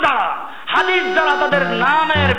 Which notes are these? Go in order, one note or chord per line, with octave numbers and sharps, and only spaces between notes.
F#4
F3
A#5
F#2